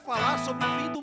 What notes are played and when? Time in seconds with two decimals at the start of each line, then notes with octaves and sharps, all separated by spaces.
0.15 A2 E3 B3
0.61 A2 E3 B3